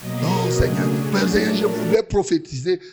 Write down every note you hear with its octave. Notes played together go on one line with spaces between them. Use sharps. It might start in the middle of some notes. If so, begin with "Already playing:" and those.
Already playing: B2 F#3 A#3 D#5
A#4
C#3 F#3 A3 D4 G#4
A#2 F#3 A3 D4 A4
A#4